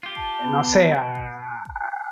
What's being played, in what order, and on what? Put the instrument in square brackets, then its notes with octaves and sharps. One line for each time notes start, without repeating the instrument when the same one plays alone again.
[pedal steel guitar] F4 G4
[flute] A5
[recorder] B3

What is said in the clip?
no sé, a,